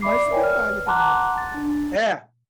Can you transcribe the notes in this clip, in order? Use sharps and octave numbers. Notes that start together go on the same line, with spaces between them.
D5 E5 B5 D6 C7
A#4 C#5 D5 G5 G#5
B4 F6
F#5 A5 A#5 C6 D6 F#6
A6
D4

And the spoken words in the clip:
Mais o detalhe também. É.